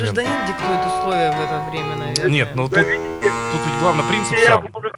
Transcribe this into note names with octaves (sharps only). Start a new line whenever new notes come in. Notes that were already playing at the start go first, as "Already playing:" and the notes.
G3 C4 E4 D#5
F2 G3 F#4
F#5
G#2 F#4
G#4
E2
A#2
A4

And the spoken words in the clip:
гражданин диктует условия в это время, наверное. Нет, ну тут, видите, тут ведь главный принцип я, сам.